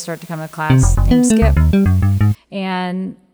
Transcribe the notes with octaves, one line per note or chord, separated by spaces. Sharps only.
C3
F1
F#1
B3
A3
C#2
D#2
G3
F#2
G2
G#2